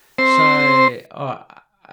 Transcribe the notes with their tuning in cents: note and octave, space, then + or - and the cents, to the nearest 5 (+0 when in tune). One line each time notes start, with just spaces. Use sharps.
C4 +5 C5 +0